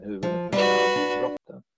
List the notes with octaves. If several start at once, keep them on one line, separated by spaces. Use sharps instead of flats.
F3
G3 D#4 F#4 B4
D4